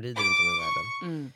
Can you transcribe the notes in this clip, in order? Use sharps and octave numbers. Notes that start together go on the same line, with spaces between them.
D6
C#6